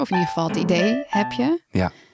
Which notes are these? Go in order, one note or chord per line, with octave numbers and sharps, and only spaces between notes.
G5 A5
A2 C3 G#3 A3
D5 E5
B2 A5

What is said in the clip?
Of in ieder geval het idee heb je ja.